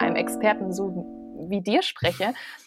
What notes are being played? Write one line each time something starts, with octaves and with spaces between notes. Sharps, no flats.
A#3 C#4 E4 D5 F#5